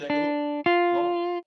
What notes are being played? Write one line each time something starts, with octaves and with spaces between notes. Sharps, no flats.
D4
F4